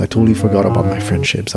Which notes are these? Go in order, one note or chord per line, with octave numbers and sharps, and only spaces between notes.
F2
G2
A#2
G2
G#2
C#3